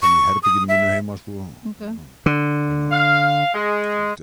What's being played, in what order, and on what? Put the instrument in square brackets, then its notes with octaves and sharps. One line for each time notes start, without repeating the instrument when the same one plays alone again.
[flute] C#6
D#6
E5
[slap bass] D3
[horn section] F5
G#3